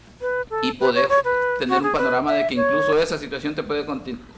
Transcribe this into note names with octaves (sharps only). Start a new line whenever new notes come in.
B4
A4
B4
C#5
C#5
B4
F#4
G#4
B4
E5
C#5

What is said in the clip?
y poder tener un panorama de que incluso esa situación te puede